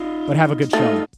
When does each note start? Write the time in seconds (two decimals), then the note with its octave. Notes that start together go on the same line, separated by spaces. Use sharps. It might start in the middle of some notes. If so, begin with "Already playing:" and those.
Already playing: D#4 F4
0.73 A3 D#4 F4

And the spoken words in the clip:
but have a good showing.